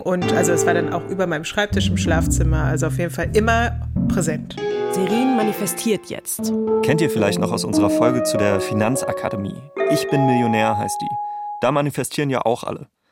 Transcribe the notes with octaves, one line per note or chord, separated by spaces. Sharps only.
A2 D3 G4
F#2 F3 G3 G#3
C#2 E3 C4 D4
B1
C3
D#1
C#3 F#3 A#3 C4
G#4
B2
A#3 G5 G#5
F3 A4 C5
A3
A4
F3
D#4
D#5
C#5
F#4
C#5
G4 A4 E5
G#5